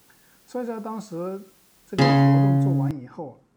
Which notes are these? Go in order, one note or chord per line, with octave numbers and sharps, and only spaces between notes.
C#3 C6